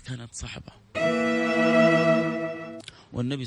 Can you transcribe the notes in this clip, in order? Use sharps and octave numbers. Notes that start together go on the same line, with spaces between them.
E3 A#3 E5